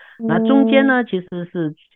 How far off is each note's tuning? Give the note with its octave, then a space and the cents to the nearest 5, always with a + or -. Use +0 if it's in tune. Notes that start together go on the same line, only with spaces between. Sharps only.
A3 +30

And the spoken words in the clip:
那中间呢其实是